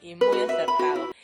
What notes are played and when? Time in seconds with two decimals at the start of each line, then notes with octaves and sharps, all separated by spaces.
0.21 B4
0.32 F#4
0.49 E5
0.68 B5
0.79 F#4
0.96 E4